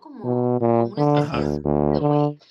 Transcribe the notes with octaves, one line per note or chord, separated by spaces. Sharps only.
B2
A#2
D3
D2
D2
D3